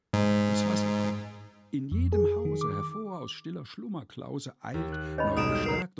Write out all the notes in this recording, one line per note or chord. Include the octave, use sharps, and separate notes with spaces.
G#2
F2
G#4
D#3
D6
D#2
F#6
C#4 C#5 D#5 B5
B1 G#2 G3 D#4 D#6 D7 E7
E6 F6 G6
A#4 A#5 C7